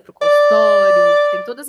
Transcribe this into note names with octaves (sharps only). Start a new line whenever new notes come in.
D5